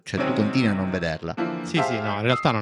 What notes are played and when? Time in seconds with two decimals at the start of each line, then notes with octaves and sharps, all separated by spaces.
0.17 C3 D#3 F#3 G#3 C4 C#4
1.37 D3 E3 F3 A#3 E4
1.76 G4 G#4 C5 E5 F5 A5
2.30 D#6 E6 C7